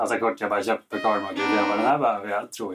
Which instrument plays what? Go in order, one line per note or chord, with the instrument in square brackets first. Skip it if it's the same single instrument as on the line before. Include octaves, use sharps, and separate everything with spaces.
[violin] D#5
[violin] B3 D#4 [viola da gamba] D4